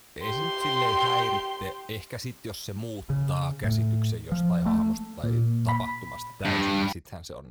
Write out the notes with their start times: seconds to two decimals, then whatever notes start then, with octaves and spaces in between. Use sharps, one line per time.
0.23 G4 C6
3.10 C#3
3.64 A2
4.32 F3
4.66 A3
5.23 A#2
5.69 B5
6.45 G2